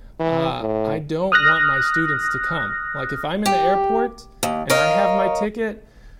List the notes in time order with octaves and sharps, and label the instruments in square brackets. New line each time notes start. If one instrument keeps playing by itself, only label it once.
[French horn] E3
A2
[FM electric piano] D#6 F6 F#6 A#6
[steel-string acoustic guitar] G4
D#2
A#4 C#5 D#5 F5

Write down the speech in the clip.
uh, I don't want my students to come. Like if I'm in the airport and I have my ticket,